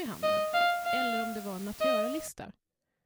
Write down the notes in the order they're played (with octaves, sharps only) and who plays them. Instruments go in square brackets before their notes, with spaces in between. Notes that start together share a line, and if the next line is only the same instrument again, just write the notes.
[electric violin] D#5
F5
F5
D#5